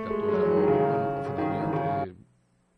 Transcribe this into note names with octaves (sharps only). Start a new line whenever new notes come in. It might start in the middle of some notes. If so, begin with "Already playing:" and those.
Already playing: A3
G#3
G#3
F#3
E3
D#3
C#3
C#3
D#3
D#3
E3
C#3